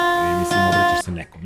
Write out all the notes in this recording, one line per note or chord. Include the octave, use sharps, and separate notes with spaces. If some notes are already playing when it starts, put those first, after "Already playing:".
Already playing: F4
F4
F4